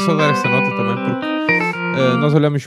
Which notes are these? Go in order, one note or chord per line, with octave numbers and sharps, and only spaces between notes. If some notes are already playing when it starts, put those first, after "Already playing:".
Already playing: G3
B3 C5
G3 B4
G3
C4
D#4
F3 A#4
A4
F3 A#4
A#3